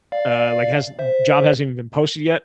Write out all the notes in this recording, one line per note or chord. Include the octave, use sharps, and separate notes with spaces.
D5 F5
C5 E5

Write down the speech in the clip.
uh, like has job hasn't even been posted yet.